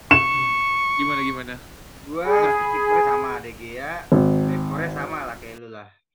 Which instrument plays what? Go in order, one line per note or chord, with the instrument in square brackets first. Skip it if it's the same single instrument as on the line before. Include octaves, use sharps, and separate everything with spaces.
[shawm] C#6 [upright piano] E7
[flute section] G#4 G#5 B5
[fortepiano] G#1